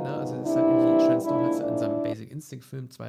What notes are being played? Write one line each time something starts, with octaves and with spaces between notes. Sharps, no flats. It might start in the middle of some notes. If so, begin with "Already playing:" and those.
Already playing: G#2 D#3 F#3 B3 D#4 F4
C3 E3 G3 B3 D4 E4
G#2 F3 A#3 D4 E4
D4 E4